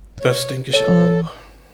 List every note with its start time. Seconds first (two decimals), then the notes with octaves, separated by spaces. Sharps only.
0.20 C#5
0.73 A4 C#5